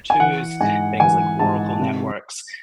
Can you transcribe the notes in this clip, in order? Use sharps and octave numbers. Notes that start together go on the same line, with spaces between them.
G#5
E3 F#5
G#2 G#5
E3 G#5
G#2 A5
C3